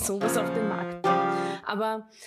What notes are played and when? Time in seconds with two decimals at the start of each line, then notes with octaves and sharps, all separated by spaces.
0.21 F#2 A#2 C#3 F3
1.04 C#3 F3 G3 G4